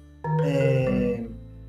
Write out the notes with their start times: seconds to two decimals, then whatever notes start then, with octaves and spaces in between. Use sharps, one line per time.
0.24 D#3
0.39 B4
0.61 A#4
0.87 G3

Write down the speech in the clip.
é,